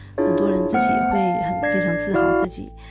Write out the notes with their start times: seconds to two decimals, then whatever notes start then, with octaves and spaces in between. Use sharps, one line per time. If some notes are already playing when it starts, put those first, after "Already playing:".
0.18 D4 E4 F4 G#4 C#5
0.72 A3 B3 C5 F#5 F6 C#7
1.11 F5 A5
1.62 D4 D5 G#6 A#6 C7
2.14 E4 F#4 D5 F5 F6